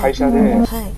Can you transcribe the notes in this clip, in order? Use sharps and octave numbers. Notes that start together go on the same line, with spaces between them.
C4
A#3
G#3
A#3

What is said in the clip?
会社ではい。